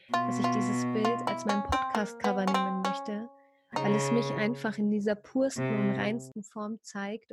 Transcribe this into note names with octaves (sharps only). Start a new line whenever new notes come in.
B2 F4
F4
F4
E4
C#4
C4
A#3
B3
C#4
C4
C#4
C#3 D#4
C3